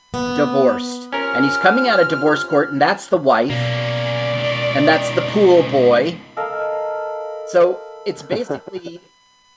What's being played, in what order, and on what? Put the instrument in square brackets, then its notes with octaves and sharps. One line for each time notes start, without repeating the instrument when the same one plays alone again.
[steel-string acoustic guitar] B3
[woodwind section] C3 F4 F6 [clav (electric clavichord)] C#4 A#4
[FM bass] B2 [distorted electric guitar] A#3 C#4 [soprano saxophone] D5
[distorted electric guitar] C#2 D#3
[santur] A4 A#4 D#5 F5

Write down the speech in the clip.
divorced, and he's coming out of divorce court, and that's the wife, and that's the pool boy. So it's basically